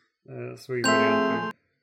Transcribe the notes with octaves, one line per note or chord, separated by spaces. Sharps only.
F3 A3 C4 G#4 E5 C6 G6 F7